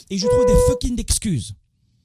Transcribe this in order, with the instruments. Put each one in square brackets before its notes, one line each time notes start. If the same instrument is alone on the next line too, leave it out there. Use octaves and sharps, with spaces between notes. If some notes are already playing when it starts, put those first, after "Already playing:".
[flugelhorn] B4